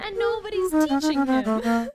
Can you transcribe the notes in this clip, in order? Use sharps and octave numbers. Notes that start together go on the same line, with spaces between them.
A#4
F#4
D#4
C#4
D#4
C#4
C4
A3
A#3